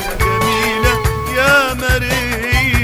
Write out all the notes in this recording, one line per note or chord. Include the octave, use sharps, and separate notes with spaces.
A4 C#6 C#7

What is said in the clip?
جميلة يا